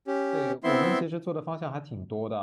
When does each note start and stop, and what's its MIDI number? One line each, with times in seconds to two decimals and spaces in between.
0.07 0.52 61
0.07 0.52 67
0.64 0.99 59
0.64 0.99 60
0.64 0.99 64
0.64 0.99 76
0.64 0.99 84